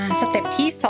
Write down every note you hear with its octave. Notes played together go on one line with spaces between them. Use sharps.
E4
F#4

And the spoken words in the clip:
step ที่